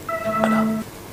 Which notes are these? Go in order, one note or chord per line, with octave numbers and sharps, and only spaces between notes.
E5
D#3 A3 C#4